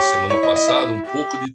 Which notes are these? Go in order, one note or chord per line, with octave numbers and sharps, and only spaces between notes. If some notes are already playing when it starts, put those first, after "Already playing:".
Already playing: G4 C#5
E4 C#5
D#5
D#5
E5
G4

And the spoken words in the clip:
semana passada, um pouco de